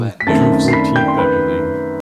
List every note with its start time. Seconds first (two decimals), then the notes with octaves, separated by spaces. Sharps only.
0.20 B6
0.27 F#2 D#3 A3 C4 A5 A6
0.68 C7
0.73 B5 B6
0.96 G5 G6
1.08 C6
1.19 B4 B5